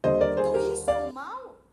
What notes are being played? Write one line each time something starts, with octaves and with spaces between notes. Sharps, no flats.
D#2 D3 G3 C5 D#5
A#4 D5
G#4 C5
G4 A#4
D5 F5